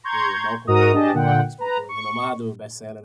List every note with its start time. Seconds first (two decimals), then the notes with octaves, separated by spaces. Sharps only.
0.04 A#5 C6 C#6 G6 G#6
0.67 G#2 F#4 A#4 D#5 A#5 D#6
0.94 D4 G4 G#4 D#5 A5
1.13 A#2 D3 F#5 G5
1.58 B4 A#5
1.89 C#6